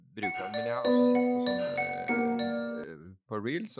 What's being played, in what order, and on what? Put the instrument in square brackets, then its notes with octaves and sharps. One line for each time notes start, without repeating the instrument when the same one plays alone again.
[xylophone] F#5
D5
[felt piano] B3 [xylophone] D5
[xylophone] F#5
D5
F#5
[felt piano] A#3 [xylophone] F#5
[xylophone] D5